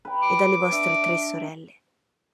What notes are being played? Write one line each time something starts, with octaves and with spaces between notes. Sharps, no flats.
B4 G5
D6
D4 E5